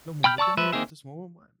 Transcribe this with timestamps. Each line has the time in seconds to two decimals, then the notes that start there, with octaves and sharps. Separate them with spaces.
0.24 G5 B5 F6 G6
0.38 D5 A5 C#6 E6
0.57 F3 B4 E5
0.73 A#3 C4 D#4 G#4 E5